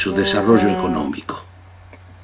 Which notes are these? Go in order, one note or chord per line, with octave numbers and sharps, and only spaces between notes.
G3
F#3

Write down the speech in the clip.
su desarrollo económico.